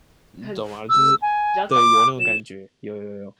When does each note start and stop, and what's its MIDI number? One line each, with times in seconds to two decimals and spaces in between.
0.90 1.15 88
1.22 1.62 80
1.71 2.07 86
2.20 2.36 100